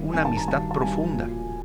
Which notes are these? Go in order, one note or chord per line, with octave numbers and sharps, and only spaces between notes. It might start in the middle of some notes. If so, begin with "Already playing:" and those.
Already playing: G2 D#3
G2 D#3 G#5
A5
A#5
G2 D#3 A5
A5
G2 D#3 G#5
A#2 F3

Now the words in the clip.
una amistad profunda?